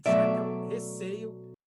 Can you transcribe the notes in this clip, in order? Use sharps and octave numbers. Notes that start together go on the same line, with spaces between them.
B2 F#3 A3 D5 E5